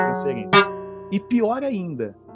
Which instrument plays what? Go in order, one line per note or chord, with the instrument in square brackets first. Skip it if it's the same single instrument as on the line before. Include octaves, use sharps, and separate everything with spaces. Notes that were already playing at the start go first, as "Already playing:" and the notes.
Already playing: [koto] F#3 F#4 G#4
[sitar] G3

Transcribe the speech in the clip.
transferência. E pior ainda,